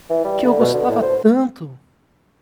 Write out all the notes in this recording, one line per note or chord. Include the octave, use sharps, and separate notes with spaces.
E3
G3
D3
B2
D3
A2
C5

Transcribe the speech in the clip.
que eu gostava tanto